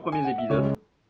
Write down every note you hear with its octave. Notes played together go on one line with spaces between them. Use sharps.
G#5
F#5
E5
C#2 C#3 G#3 C#5